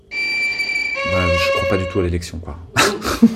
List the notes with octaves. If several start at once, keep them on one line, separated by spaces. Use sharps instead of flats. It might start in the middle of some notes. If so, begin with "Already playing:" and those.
D7
C#5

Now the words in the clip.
voilà, je crois pas du tout à l'élection quoi.